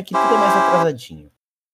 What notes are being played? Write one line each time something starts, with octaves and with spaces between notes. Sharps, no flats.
C#4 E4 G4 C5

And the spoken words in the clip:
aqui tudo é mais atrasadinho.